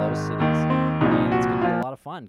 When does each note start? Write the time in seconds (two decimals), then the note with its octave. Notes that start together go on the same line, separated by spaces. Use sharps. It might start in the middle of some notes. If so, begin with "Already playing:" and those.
Already playing: G#1 G#2 D#3
0.40 D#2 D#3
0.70 C4
1.01 C2 A#2 F3 D#4
1.11 D#4
1.32 F#4
1.62 A#2 F3 F4